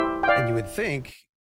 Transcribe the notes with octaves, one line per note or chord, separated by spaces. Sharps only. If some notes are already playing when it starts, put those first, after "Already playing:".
Already playing: E4 G4 C5 E5
G5
D5 F5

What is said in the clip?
And you would think